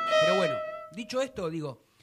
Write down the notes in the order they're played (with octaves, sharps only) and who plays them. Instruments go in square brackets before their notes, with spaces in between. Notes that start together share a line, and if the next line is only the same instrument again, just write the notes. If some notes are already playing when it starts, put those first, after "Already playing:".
Already playing: [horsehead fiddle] E5
[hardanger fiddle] D#5